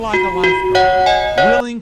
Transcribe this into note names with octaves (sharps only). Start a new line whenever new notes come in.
F#4
F#4
C#5 F#5
D#5 G#5
C#5 F#5